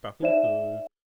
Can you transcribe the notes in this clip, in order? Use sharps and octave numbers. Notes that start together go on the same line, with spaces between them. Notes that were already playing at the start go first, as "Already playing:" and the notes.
D#4 C5 D5 E5 E7